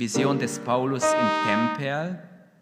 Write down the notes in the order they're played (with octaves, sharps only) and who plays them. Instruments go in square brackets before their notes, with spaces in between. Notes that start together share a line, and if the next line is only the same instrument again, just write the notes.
[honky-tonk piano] D3 G3 A#3
[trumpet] D#4 [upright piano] D#5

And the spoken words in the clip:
Vision des Paulus im Tempel.